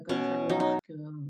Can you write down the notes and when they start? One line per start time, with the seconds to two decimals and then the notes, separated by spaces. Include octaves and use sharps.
0.09 B2 C#4
0.49 F#3 D#4
0.60 D#4